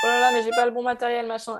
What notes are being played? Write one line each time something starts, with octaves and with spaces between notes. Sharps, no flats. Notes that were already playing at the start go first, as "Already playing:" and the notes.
Already playing: A5
F5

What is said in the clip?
Oh là là, mais j'ai pas le bon matériel, machin.